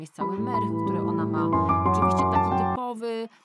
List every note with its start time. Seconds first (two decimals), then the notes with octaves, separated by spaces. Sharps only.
0.20 G3 B5
0.37 A2
0.54 A2 B5
0.70 E3
0.86 G3
1.03 A2
1.19 A2
1.36 E3
1.53 F#2 C6
1.69 F#2 D6
1.85 F#3 C6
2.02 F#3 D6
2.18 F#2 C6
2.35 F#2 A5
2.51 F#3 G5